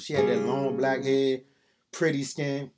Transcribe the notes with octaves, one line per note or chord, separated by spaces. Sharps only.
C#3 G3 G#4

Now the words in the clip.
She had that long black hair, pretty skin.